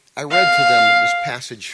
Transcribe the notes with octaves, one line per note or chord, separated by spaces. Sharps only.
F5